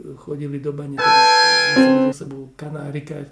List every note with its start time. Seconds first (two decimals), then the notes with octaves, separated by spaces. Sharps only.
0.98 F4 A4 B4 G5 G#5
1.76 C4